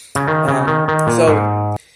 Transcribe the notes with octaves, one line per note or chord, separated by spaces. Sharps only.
C#3
D#3
C#3
D#3
D#3
A#2
G#2